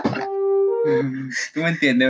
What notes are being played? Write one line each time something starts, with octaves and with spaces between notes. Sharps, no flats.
G4
A#4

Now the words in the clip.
¿Tú me entiendes?